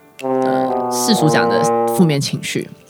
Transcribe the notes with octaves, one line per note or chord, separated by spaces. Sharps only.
C3
B2
A#2